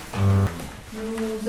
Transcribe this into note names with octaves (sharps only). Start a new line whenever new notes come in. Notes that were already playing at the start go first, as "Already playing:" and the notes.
G2